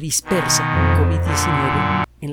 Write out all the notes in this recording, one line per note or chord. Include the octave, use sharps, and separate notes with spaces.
B2 D#3
F2
A#2 D3
F#2